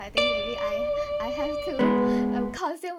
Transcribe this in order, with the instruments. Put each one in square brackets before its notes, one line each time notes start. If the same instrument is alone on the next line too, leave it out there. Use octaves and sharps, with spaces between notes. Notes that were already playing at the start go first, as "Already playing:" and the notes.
[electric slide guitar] D5
[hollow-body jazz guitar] G#3 B3